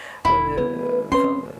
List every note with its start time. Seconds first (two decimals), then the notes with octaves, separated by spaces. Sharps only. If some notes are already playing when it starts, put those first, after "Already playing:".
0.25 E1 E4
0.58 B3 B4
1.12 C4 C#4 B4 C6